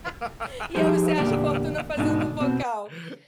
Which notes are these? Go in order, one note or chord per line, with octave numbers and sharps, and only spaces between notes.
F3 G3 D#4 G4 G#4 C5
E2 A#2 D3 A#3 G4 D5
G#2 B2 D3 D4 D#4
B2 C4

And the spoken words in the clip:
e eu, o Sérgio Fortuna fazendo o vocal.